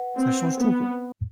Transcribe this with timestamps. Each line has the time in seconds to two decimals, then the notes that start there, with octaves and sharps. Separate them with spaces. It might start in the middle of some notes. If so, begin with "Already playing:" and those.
Already playing: B4 F#5
0.17 C4
0.57 B3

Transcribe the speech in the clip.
Ça change tout, quoi.